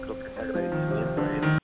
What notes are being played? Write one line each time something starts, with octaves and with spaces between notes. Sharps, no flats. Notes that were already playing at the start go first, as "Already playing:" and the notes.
Already playing: C4
C4
F3
D#3
C3
D3
D#3